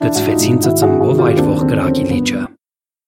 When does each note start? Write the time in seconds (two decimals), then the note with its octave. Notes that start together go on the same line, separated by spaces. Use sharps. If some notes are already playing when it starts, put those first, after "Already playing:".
Already playing: E3 D4 E4
0.15 G#2 F#4
0.27 D#4 F4
0.40 G#2
0.63 D#3 E4 F#4
0.82 F#4 G#4
0.88 C3
1.00 F#4 G#4
1.12 D#3
1.18 F4 G4
1.37 D#2 C4 D4
1.61 D3 C4
1.79 C#4
1.85 F3 C4
2.10 G2 B3